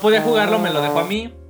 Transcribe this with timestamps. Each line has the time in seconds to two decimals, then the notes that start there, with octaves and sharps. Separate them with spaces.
0.13 D#3
0.44 F3
0.74 D3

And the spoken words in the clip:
podía jugarlo, me lo dejó a mí